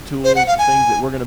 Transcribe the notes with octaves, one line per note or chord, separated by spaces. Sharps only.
C5
F#5
F5
G#5